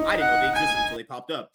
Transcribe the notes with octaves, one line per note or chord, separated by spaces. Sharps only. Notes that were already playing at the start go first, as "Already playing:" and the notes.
Already playing: D#4
F#5
G#5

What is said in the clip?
I didn't know they existed until they popped up.